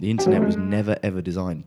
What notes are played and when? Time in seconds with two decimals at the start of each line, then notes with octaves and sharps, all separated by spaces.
0.18 G4
0.26 F#3
0.34 A3
0.42 G#3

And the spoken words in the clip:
The internet was never ever designed.